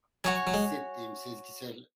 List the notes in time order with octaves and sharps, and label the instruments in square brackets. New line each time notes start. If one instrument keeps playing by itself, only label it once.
[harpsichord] F#3 [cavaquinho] F#4 C#5 G#5
[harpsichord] F#3
G#3